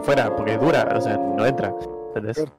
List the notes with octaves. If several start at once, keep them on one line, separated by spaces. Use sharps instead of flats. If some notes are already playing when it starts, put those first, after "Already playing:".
Already playing: A3 D4 A#4
C#3
F3 C#5
A#3 C#5
C#4 D5
C#3 A#4 C#5
F3 A#4
A#3
D3 C#5
D3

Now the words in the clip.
afuera, porque es dura, o sea, no entra. ¿Entendés?